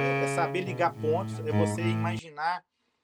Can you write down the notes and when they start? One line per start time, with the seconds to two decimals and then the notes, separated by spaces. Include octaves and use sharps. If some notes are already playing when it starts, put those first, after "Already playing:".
Already playing: C#3
0.66 B2
0.94 A2
1.50 G#2
1.79 A2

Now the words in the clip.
É, é saber ligar pontos, é você imaginar